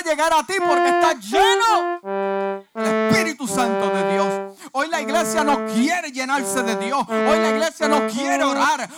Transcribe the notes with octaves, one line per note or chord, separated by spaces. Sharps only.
F4
G4
F4
G3
A3
G3
A3
G3
A3
A3
C#4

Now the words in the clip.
llegar a ti porque estás lleno del Espíritu Santo de Dios. Hoy la iglesia no quiere llenarse de Dios. Hoy la iglesia no quiere orar.